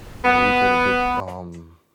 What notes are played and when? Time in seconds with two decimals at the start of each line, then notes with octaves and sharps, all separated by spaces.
0.24 B3